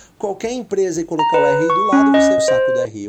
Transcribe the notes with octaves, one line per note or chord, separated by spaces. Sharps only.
A#5
B4
C#6
C#4
D#5
C5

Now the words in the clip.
qualquer empresa e colocar o RI do lado, você o saco do RI.